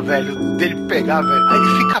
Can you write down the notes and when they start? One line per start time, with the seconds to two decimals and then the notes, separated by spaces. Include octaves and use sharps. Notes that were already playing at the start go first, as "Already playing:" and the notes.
Already playing: A2 G3 C#4
0.08 F#6
0.36 A2 G3 C#4
0.94 F#3 A3 E4
1.22 E6
1.50 F#3 A3 E4 D6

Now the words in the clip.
velho, dele pegar, velho. Aí ele fica